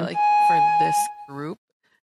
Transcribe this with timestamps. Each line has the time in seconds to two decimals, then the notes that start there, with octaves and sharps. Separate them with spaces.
0.16 G#5